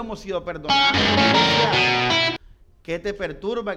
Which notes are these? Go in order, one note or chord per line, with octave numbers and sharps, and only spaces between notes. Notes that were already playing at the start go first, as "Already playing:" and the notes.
C#4
F#2 G#3
A2 C#4
D3 A#4
B2
E4